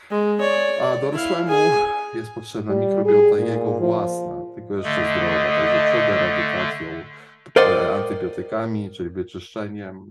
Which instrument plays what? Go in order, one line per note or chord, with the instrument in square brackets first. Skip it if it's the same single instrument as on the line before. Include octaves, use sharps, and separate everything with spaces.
[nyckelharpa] G#3
C#5 D5
D5
E4 F5
G#4 G#5
[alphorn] G3
G#4
A#2
F3
[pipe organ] D3 A3 [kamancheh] D#5
[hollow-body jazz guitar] A#4 C5 D5 D#5 F#5 G5